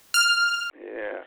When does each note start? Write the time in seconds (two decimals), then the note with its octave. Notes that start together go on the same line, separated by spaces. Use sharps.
0.14 F6